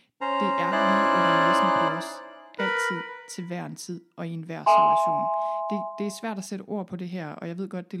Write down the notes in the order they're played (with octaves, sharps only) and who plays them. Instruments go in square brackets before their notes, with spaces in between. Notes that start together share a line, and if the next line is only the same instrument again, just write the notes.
[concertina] C#4 C5 A#5
C#4 D#4 E4 C5 D5 F#6
A#4 B4 B5
[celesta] E5 G#5 C6